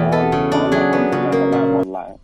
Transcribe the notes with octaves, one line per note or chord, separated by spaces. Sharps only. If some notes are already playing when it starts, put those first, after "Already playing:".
Already playing: E2 B2
B3 A4
C#3
D4
F#3 G#4
B3
C#3
A#3
A#2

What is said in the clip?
وال- والله الحمد لله تمام والله.